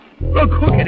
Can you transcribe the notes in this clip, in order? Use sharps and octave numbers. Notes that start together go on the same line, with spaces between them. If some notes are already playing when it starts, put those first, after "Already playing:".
E1
G#2 C3 F#3